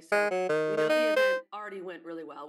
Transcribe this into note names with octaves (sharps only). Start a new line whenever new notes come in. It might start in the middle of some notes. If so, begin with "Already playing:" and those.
G#3
F#3
D#3
D#3
D#4
C5